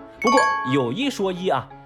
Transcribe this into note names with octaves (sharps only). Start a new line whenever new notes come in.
C#7
C#6
A5
G#6
C#6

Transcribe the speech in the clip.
不过有一说一啊，